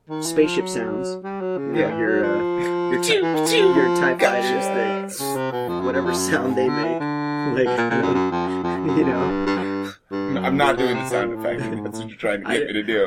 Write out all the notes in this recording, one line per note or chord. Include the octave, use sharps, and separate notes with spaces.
D#3
E3
F3
F#3
G3
F#3
C#3
D#3
E3
F#3
F3
E3
D#3
E3
F3
G3
C#3
C3
B2
F2
F#2
F#2
F2
F#2
G2
G#2
D3
E3
D3
B2
A#2
A#2
F#2
F#2
F2
F#2
F2
F#2
F#2
F2
F#2
G2
G2
F#2
G2
G2
F#2
A#2
B2
C3
B2
A#2
A2
A#2
A2
G#2
A2